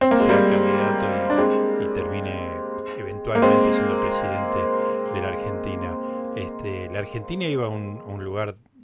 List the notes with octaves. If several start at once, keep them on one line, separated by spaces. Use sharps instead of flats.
C4
A#3
G#3
G3 A#3
D4
G#3 C4
A#3
G#3 C4